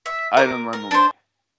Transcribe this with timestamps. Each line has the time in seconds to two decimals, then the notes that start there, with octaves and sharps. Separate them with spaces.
0.06 E5
0.37 A#4 D6
0.73 A#4
0.91 D4 C5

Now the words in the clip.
Iron Man 1.